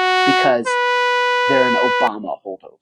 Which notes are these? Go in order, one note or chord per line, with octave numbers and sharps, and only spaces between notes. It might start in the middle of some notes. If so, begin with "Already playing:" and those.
Already playing: F#4
B4